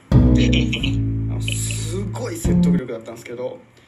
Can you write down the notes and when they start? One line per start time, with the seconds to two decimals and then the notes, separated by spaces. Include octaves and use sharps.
0.12 B1 A3
0.80 A1
2.44 F3